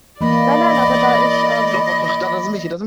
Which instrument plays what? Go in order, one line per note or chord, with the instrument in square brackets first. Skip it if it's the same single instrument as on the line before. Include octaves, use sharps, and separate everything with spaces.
[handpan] E3 A#3 [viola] D5 [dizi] D#5 [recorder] B5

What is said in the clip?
Nein, nein, aber da ist, ähm, Doch, doch, doch, da, da sind welche, da sind